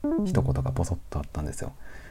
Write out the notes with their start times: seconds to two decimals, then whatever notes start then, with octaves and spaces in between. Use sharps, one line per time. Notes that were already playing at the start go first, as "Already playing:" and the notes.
0.04 D4
0.11 E4
0.19 G#3
0.26 F#3
0.33 C3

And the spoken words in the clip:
一言がボソッとあったんですよ。